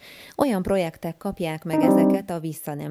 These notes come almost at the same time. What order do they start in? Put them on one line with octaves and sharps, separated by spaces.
D#4 D4 C4 G3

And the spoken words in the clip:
Olyan projektek kapják meg ezeket a